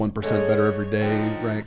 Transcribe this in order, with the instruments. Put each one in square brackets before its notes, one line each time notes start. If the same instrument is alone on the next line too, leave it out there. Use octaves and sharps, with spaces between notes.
[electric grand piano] D3 [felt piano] G#3 A3 D#5 [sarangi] C#5
[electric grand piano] D3 F3 [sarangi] D#4 [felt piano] G5